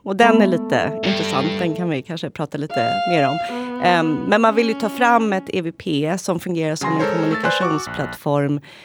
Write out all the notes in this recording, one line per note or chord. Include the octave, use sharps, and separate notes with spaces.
G#3 A3 B3
E2 G2
F5
B3
C#4
C#3 F#3 G#5 C6 A#6
G#3 A4 A#4 C5 C#5
A3 E6 A6
B4 C5 D5 G#5 C6 F#6
F#4 C#6 D6
A#1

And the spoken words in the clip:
Och den är lite intressant. Den kan vi kanske prata lite mer om. Um, men man vill ju ta fram ett EVP som fungerar som en kommunikationsplattform